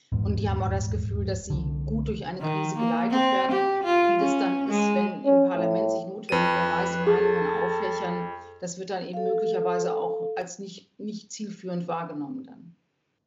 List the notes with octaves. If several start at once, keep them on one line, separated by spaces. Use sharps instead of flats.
D#1 E2 G#2
C2 D3
D#3
A#3
C4
G4
F4
C#4
G#3
C#4
A2
F2 B4 D#7
G#4 A4
A4 F5